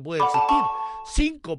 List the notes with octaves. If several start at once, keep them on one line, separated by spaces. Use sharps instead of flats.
A4 D5 F#5 B5 D6
A5
A5 C#6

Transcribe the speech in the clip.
puede existir. Cinco